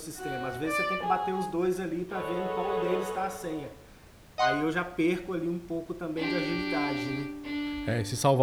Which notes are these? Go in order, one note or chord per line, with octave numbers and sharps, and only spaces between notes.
F#4
D5
G#4
G#4 A4 B4 C#5 D#5 F#5
D#5 F#5 C6 D#6 F#6
D4 G4
D4